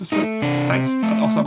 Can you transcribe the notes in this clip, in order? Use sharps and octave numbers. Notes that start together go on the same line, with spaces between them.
A3 D#4
C3 D4
C4
A3